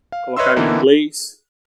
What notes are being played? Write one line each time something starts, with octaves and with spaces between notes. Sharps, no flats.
F5
B4 C#5 D#5 E5 C6 E6
D3 E3 A#3 C4 D#4 E4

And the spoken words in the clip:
colocaram em inglês